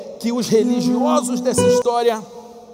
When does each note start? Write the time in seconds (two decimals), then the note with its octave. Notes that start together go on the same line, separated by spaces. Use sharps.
0.59 B3
0.83 B3
1.25 B3
1.58 B4